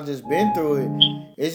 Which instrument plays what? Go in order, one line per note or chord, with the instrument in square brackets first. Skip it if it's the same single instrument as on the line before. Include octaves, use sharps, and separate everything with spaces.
[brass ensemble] C2 B2 G3 C#4 G#5
D3 F3 G#3